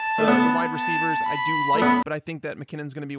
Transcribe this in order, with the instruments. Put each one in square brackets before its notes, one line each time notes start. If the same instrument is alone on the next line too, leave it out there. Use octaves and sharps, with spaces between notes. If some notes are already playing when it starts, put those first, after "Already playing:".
Already playing: [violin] A5
[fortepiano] A3
B3
[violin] A5
B5
[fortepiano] A3
B3